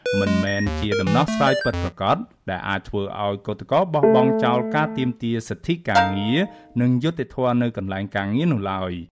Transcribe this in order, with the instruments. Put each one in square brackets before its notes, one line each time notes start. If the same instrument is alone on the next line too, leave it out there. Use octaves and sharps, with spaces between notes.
[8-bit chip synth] B4
G#3
A#6
D#2
A#4
E3
A3
D5
G6
F2
[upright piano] A3
[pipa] D#4 A4 A#4 F5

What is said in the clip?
មិនមែនជាដំណោះស្រាយពិតប្រាកដដែលអាចធ្វើឲ្យកោតករបោះបង់ចោលការទៀមទាសិទ្ធិការងារនិងយុត្តិធម៌នៅកន្លែងការងារនោះឡើយ